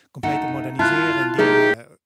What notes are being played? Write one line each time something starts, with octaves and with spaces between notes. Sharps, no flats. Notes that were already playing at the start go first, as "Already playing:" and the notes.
A3 D#4 F#5
E4 F4 A5 F#6
A3 D#4 G4 G#4 C#5